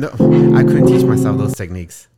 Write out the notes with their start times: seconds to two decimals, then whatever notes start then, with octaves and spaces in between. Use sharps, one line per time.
0.19 C3 D#3 A3 C4 F4
0.80 C3 F#3 C4 F#4